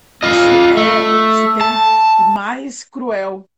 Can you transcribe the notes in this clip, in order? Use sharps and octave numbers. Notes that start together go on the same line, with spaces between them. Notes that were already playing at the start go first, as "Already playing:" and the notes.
F4 D#5
A3
A5